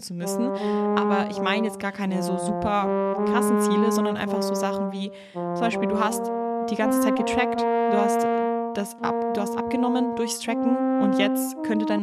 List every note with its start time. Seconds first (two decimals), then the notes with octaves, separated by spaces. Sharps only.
0.22 G3
0.59 G#3
1.32 G3
2.05 F3
2.79 G3
3.16 G#3
4.26 G3
5.36 F3
5.72 G3
6.09 A#3
6.81 C4
7.18 A#3
7.56 A#3
9.01 A#3
9.39 A#3
10.48 C4
11.58 D#4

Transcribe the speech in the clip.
zu müssen. Aber ich meine jetzt gar keine so super krassen Ziele, sondern einfach so Sachen wie zum Beispiel, du hast die ganze Zeit getrackt, du hast das ab, du hast abgenommen durchs Tracken und jetzt könnte dein